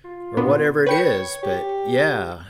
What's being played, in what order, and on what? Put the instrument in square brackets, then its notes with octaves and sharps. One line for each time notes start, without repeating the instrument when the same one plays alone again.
[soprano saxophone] F4
[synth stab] A#2 B3 D4
[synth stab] B4 G5 C#7 [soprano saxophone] C#5
[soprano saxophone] G4